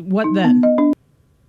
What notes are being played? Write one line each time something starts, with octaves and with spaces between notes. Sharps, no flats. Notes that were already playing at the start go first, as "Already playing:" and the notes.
D#4
B3
D#5
D4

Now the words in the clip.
What then?